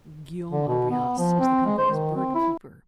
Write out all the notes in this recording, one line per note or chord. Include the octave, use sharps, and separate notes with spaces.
D3
B2
B3
F3
C4
G#3
C5
D#3
C4
E4